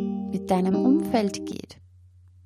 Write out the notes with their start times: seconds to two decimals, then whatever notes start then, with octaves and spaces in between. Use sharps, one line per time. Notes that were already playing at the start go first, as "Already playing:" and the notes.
Already playing: G3 A#3 G4
0.71 G3 D#4 G4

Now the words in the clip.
mit deinem Umfeld geht.